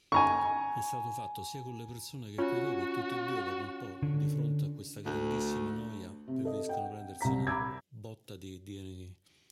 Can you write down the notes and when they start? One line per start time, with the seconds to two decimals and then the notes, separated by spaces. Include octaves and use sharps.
0.12 G#5 A#5 C#6
2.38 C#4 F4 F#4
4.03 D3
5.05 D2 A3
6.28 C3
6.45 A4 D#5
6.69 F#5 G5
7.21 C2 C3 A#5 B6
7.47 A#5 B5 D6 E6 G#6